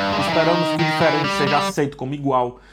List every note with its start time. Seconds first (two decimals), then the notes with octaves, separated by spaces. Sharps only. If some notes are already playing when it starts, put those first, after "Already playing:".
Already playing: G2
0.12 G#3
0.19 G3
0.27 E3
0.33 D#3
0.79 D#3
1.01 E3
1.24 G3
1.47 G3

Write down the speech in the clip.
Esperamos que o diferente seja aceito como igual.